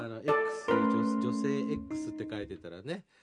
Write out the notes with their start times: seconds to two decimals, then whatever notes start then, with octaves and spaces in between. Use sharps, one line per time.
0.28 A4 D5
0.68 A3 C#4 A#4 B4 C6
1.91 D#4